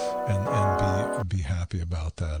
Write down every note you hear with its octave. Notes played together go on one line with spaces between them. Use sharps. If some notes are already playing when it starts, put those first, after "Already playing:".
Already playing: F#3 B3 E4 B4 D5
B2 G#3 C#4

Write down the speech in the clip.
and, and be be happy about that.